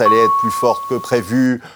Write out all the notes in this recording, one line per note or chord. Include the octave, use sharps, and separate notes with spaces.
C#6